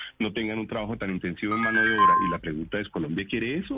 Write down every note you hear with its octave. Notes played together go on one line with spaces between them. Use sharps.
D#6
G#6
G6
A#6
C6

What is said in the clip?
no tengan un trabajo tan intensivo en mano de obra. Y la pregunta es, ¿Colombia quiere eso?